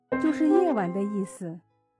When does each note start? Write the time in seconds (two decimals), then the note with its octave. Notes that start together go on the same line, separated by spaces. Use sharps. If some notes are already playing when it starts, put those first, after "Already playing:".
0.12 C4 C5
0.49 G4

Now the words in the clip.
就是夜晚的意思。